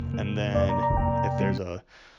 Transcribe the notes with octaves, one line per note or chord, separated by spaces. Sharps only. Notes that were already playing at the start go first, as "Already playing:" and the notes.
Already playing: F2 C3 A#3
F2 C3 A#3
F2 C3 A#3 D5
A#5
A#5
F2 C3 A#3 G5
C3 G3 C4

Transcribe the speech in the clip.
and then if there's a